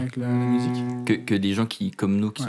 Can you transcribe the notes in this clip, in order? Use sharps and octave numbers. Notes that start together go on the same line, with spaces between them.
B2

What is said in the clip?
avec la, la musique. que, que des gens qui, comme nous, qui Ouais.